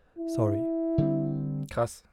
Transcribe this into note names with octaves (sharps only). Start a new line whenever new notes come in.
E4
D3 G3 C4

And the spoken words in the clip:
sorry. Krass.